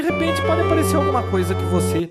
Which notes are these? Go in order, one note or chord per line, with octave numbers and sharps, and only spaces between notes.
F#2 D5
C#5
A4
G4
G4
A4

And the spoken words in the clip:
repente pode aparecer alguma coisa que você